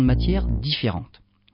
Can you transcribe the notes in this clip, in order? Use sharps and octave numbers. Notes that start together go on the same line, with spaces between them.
A#1